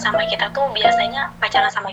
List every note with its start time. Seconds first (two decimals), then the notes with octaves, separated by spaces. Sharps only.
0.14 E5
0.84 F5
1.54 G5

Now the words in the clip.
sama kita tuh biasanya pacaran sama